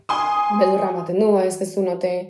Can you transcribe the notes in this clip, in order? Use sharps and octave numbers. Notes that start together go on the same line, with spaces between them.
G#5 C6 D#6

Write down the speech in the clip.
beldurra ematen du, ez dezu note,